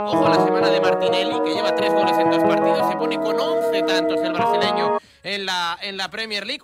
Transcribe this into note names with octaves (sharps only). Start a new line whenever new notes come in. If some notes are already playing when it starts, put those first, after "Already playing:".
Already playing: G#3
E3 D#4 A#4 C#5
E3
F#3
E3
F#3
A#3
B3
A#3 E4 B4 D#5 G#5
G#3
B3
E3
G#3
C#4
B3
D#4 A#4 E5
A#3 G#4 D#5 A#5 C#6
G#3